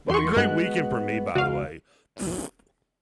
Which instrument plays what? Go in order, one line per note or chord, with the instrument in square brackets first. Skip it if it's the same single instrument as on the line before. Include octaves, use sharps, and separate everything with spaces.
[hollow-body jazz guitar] E2 [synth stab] C6 C#6
[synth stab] G2 F#6 [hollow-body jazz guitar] G#3 B3 F#4
[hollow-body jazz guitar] C#2 [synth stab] F#4 F5